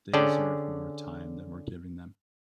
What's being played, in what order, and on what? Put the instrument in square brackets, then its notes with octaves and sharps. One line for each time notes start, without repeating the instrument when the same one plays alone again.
[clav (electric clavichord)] D3 C#4 G#4 D5 G5 A5